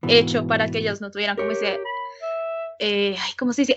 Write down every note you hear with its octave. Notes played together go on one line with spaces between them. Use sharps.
G#2 B2 E3
G4 A#4 C#5
B5
E5